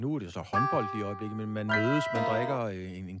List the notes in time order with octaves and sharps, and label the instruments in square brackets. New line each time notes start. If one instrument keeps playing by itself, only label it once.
[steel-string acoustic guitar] G4 [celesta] G5 D6 G#6
[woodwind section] E5 B5 [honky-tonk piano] F6 G6 B6
[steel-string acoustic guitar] A#3 D#4 F4